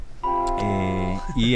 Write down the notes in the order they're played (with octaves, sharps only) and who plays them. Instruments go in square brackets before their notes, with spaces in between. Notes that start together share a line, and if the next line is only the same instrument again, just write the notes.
[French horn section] C3 F4 [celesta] G5 B5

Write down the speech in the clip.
Eh, y